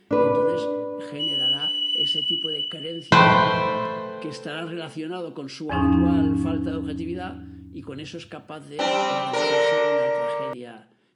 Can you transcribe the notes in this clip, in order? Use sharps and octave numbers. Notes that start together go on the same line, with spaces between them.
D4 B4
F#7
A3 B4 C5 G5
E2 G#2 F3 C#4 D#4
G3 C4 D4
D3 D4 A#4